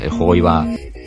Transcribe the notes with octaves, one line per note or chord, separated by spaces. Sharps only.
A#3
A#3
A#3